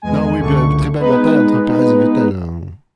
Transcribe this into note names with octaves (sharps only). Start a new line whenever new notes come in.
E2 G#3 G#5
C#2 F#2 D3 A3 C#6
G#3 B3 D#4 B4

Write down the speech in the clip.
Non, oui, bien, très belle bataille entre Perez et Vettel. hein.